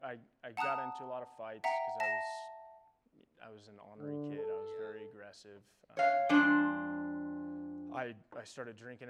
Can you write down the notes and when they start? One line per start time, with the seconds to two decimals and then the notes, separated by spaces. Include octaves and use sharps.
0.57 F#5 A5 A#5 D#6 F#6
1.64 E5 F#5 G5 A#5
2.00 E5 A5 A#6
3.99 D3
4.36 A4
5.97 C#5 F5
6.29 F2 G#3 D4 C5